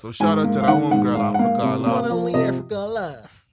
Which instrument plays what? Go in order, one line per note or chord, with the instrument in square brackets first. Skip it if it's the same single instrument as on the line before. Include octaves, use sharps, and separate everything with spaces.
[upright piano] G#2 G#5
A#3
F5
D#3 F#5
G#2 F#5
G#2 F5
F#5
A#3 F5
C3
A#3
F3
C3 D#5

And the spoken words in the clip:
So shout out to that homegirl Africa. It's the one only Africa alive.